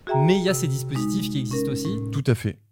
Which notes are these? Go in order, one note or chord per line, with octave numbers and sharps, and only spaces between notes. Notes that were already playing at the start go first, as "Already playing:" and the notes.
F#4 G#4 E5 G5 A#5
C3
G#3 D#4
C#4 A#4
A2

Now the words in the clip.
Mais il y a ces dispositifs qui existent aussi tout à fait.